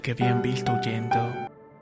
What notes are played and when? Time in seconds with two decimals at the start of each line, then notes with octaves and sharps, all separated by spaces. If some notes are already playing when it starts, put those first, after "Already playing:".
0.21 B2 G3 F#5
0.66 F#5
1.11 G5